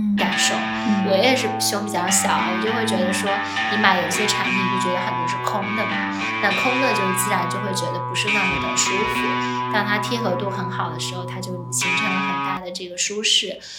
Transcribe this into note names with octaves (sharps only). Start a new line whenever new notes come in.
G2
A2
G2
A2
A2
G2
G2
A2
G2
B2
B2
A2
G2
A2
B2
C#3
B2
B2
B2
C#3